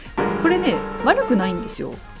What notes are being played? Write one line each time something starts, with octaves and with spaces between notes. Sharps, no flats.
A1 G2 D3 F3 G#3 A#4
A#4
A#4
A4
A4
A#4
A4
A4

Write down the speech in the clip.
これね悪くないんですよ。